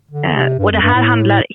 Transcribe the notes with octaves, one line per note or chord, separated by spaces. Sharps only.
D3
C3
G2
F2
G2
A2